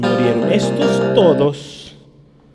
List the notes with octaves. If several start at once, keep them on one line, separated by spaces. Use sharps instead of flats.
F3 G3 F4
A#2
C2
A#2
C2 A#3 A#4
C2
C2